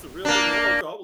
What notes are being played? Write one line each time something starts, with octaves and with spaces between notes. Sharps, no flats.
A#3 D4